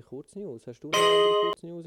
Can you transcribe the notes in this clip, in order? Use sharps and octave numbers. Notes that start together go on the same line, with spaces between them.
G#4 D#5 C6 F#7